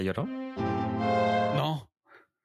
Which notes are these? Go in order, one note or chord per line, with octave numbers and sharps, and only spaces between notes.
C4
F#2 A2 G4
G#3 A3 C5 F5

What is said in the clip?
¿Lloró? No.